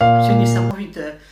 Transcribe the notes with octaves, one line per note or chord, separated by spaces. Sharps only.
A#2 F5
A#2